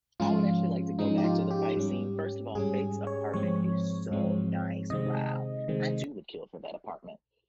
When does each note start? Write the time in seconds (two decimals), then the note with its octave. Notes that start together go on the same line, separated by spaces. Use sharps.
0.20 G#2 F3 G#3 C#4 F4
0.99 G#2 F3 G#3 C#4 D#4
1.18 G4
1.24 F4
1.51 G4
1.77 G#2 G3 C#4
2.55 G#2 G3 C#4 G#4
3.07 C#5
3.33 G#2 F3 G#3 C4 C#5
4.11 G#2 F3 G#3 C4
4.90 C3 D#3 G#3 C4 D#5
5.68 C3 D#3 G#3 C4